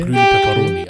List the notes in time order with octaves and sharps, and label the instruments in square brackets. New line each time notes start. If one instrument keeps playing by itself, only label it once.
[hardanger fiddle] G4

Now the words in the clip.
So grüne Peperoni.